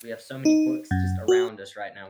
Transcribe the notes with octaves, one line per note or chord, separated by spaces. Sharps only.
D#4
F#2
F#4